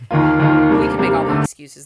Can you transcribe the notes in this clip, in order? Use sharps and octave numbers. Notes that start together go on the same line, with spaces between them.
D#2 D#3 A#3 F4
D#2 D#3 A#3 F4
C3 G3 A#3 D4
C3 G3 A#3 D4
D3 A3 D4